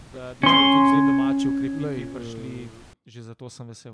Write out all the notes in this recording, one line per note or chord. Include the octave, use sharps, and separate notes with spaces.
C#4 C6